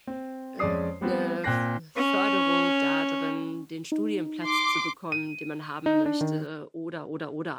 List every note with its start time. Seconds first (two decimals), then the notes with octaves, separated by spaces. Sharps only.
0.07 C4
0.59 F2 G#3 C#4 D5 D#6 C7
1.01 G3 B3 C4
1.44 A#2 C4 G5 F#6 A#6 C7
1.97 C#4 C#5
3.92 D#4
4.44 C6 D6
5.12 D#7
5.86 D#4
6.06 D4
6.21 D#3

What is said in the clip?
eine Förderung darin, den Studienplatz zu bekommen, den man haben möchte, oder, oder, oder.